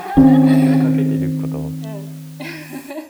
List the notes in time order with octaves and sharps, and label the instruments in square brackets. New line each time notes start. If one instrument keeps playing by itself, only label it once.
[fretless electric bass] D#3 C4 C#4